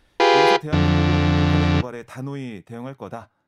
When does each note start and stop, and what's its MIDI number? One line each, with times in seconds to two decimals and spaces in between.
0.20 0.56 65
0.20 0.56 67
0.20 0.56 68
0.20 0.56 71
0.72 1.81 41
0.72 1.81 50